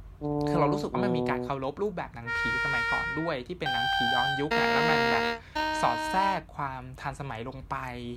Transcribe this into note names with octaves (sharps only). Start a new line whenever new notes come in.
D3
B2
A#4
G5
A#3
D#4